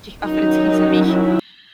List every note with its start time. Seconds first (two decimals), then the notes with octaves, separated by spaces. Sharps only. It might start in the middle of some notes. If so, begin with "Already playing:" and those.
0.23 D#3 F#3 C#4 D#4
1.05 E4